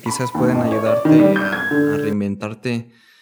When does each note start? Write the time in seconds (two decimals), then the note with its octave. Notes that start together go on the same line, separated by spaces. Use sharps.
0.06 B5
0.34 D#2
0.55 A1
0.72 C#5
0.86 D5
1.05 D#3
1.20 G3
1.36 G6
1.53 G#6
1.71 D3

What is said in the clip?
quizás pueden ayudarte a, reinventarte